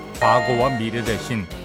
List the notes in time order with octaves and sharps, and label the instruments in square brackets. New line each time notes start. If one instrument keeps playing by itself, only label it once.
[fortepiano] D#5 [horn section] F5 [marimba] A5 [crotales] A#6